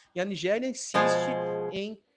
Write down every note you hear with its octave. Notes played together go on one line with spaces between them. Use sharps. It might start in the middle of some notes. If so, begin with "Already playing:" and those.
B2 F3 G#3 G#4 C5